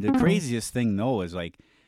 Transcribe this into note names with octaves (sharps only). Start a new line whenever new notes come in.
C#4
C4
B3
F3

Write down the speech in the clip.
The craziest thing though is like